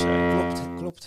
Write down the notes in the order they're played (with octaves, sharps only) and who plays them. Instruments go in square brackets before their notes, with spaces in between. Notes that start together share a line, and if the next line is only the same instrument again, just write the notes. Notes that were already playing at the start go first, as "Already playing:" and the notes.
Already playing: [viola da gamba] F2